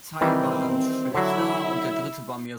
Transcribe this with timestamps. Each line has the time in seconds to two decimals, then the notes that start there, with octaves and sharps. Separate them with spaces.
0.21 D#3 E3 G3 C4
1.15 D3 F#3 E4 E5